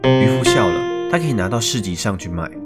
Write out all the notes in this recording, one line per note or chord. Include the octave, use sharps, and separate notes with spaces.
C3
F4